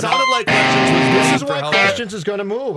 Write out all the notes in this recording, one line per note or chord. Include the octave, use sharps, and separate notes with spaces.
C6
D#2 C3
G3